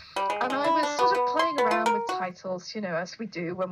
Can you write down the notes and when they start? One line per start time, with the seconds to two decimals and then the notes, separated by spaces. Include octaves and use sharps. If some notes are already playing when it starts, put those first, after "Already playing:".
0.16 G3
0.30 G#3
0.50 G#3
0.64 E4
0.83 D4
0.99 B3
1.15 B3
1.39 C6
1.58 B3
1.71 F4
1.86 A#4
2.09 F#4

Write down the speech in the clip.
And I was sort of playing around with titles, you know, as we do when